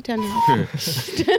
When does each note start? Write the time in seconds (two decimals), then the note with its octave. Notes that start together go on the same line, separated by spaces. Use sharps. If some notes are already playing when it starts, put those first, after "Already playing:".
0.18 B5
0.36 A#5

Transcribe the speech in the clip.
Ten miles.